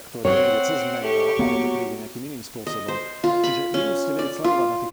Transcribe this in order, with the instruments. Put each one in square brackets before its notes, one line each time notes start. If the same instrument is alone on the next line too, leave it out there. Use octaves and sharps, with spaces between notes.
[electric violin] C4 F#5 [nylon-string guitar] C#5
[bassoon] A3 [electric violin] G4 C#6
[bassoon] F#3 [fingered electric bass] A#3 B3
[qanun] D#5
C5
F4
B5
C#4
D5
F4